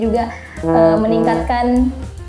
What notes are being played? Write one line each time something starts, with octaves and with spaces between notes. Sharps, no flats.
E3
E3